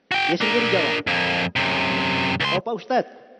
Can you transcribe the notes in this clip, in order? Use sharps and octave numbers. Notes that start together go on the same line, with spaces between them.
F#4 G5
D4 A#4
F2 A#3
F#2 C3
C#2 C6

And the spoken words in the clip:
Dia sendiri jawab. Oh Pak Ustadz,